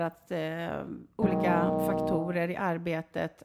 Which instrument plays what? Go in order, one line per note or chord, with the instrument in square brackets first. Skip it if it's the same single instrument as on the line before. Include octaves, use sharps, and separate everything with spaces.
[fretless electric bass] B1 F#3 G#3 [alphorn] D#3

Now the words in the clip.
att eh, olika faktorer i arbetet